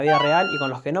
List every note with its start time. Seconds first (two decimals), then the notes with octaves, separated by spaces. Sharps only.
0.07 G5
0.13 C#6
0.19 B5
0.25 F6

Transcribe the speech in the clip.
vida real y con los que no